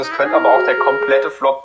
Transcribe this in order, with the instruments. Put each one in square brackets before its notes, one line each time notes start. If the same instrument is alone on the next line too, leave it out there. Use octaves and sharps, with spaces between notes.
[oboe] D#4
E4
F#4
[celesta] D#4 [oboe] G#4
[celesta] E4 [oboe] A#4
[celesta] G#4
F#4
G#4
G#4